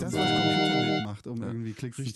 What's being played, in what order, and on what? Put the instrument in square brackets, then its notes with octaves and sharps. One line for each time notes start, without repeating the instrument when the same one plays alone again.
[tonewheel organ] D#3 G3 D#4 [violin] F5 F#5